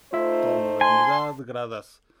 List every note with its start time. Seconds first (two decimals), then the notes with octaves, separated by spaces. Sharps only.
0.13 A3 D#4 F4 C5 E5
0.81 G#5 A5 C6